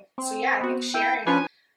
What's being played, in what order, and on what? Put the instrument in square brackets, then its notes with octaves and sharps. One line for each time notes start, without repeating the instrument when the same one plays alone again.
[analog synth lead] C4
[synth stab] B3 F#4
[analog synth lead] E4 [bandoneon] G5
[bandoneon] F3 B4 [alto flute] C#4 [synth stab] D4 F4 C#5 [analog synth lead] G#5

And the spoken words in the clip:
so yeah, I think sharing